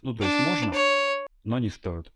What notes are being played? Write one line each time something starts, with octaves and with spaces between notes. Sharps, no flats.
D4
C#5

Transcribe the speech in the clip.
Ну, то есть можно, но не стоит.